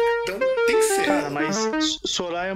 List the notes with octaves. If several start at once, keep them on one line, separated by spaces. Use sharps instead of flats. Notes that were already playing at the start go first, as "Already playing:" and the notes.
Already playing: A#4
C5
A#4
A4
G4
D4
D#4
G3
A3
D#4